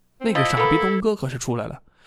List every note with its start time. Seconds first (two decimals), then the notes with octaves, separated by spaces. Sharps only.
0.21 C4
0.35 F3 E4 D#5
0.57 A#3 B3 A4